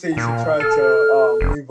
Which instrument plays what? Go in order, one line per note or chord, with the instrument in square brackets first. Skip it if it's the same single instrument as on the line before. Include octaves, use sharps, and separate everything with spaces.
[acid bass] A#2 [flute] F6
[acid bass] A4
F1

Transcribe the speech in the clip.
say you should try to uh, move